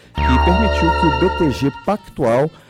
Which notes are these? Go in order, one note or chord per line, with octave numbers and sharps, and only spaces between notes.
D2 A#5 F6